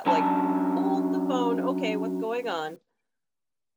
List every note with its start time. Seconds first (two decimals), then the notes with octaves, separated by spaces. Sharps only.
0.06 F#3 C#4 D4 G#5 A5